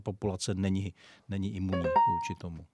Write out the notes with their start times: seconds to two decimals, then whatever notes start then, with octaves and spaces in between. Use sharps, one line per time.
1.73 C#5
1.84 C5
1.96 A#5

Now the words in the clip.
populace není, není imunní vůči tomu.